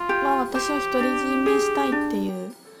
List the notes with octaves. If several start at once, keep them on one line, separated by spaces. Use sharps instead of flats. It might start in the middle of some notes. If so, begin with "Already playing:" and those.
Already playing: F4
G4
G4 C5
D4
G#4
D4